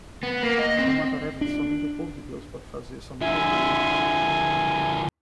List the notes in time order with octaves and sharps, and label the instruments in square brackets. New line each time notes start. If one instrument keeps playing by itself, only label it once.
[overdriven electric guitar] B3
A#3
D#5
C4
[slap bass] D4
[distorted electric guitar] D3 F3 [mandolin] E5 [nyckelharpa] G#5